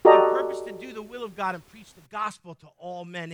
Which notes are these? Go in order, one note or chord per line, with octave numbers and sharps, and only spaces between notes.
F#4 G4 A4 D5 D#5 A#5